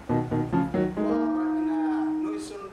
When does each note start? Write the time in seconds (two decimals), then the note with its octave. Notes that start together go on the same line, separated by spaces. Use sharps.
0.09 B2 D#3
0.31 B2 D#3
0.52 C#3 F3
0.74 D#3 F#3
0.96 G#3 D#4
1.09 A#3